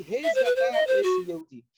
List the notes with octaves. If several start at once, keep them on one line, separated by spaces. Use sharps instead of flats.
E5
C5
B4
C5
D#5
C5
F#4